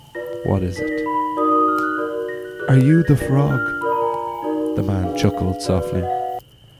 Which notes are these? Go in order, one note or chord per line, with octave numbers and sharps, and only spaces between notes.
F4 B4 D5 A#6
A#6
D#4 A#4 D5 B6
A#6
B5
D#4 F#4 A#4 D5 D#6
D#6
F6
F#6
F#4 A#4 D5
A#6
F#6
F4 G#4 B4 D5 F#6
G#6
A#6
D4 F4 A#4 D5 A#6
F6
F4 A#4 D5 B5
A#5
G#5
A#5
G#5
D#4 F#4 A#4 D5
D4 G#4 B4 F5
F5
F#4 B4 D5
D#5
F#5
F5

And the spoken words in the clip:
What is it? Are you the frog? The man chuckled softly.